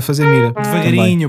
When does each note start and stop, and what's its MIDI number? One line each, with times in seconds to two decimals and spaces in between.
0.22 0.44 70
0.56 0.81 56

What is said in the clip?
fazer mira. Devagarinho, também.